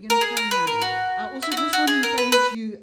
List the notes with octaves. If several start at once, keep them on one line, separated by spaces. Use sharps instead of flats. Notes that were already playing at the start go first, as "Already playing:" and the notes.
A#4
G#4
A#4
B4
A#4
F#4
E4
F#4
E4
F#4
G#4
A#4
B4
B4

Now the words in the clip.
going to pray now. I also just want to encourage you.